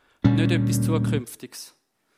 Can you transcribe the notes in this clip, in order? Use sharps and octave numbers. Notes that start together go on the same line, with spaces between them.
D2 A#2 G3 C#4